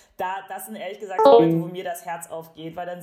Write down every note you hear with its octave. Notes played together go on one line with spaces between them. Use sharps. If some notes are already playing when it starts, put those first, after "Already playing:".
A4
C#4
A#3
E3